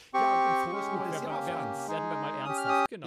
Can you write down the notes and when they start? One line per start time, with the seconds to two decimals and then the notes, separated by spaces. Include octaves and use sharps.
0.14 C4 G4 C#6
0.71 G#3 C#4 G4
1.29 A#3 C#4 G4
1.87 G#3 D#4 G#4
2.45 C#4 G4 D#6
2.57 F6
2.69 D#6